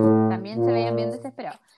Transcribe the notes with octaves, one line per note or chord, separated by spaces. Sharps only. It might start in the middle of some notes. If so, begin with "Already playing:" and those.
Already playing: A2
A#2